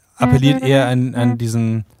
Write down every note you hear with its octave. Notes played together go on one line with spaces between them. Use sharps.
B3
C4
C4
C#4
B3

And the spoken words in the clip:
appelliert eher an, an diesen